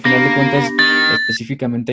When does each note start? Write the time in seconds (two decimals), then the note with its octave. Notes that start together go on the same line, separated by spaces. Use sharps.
0.05 A#3 B3 D4 G4 A#6
0.79 D#3 A6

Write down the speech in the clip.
final de cuentas, específicamente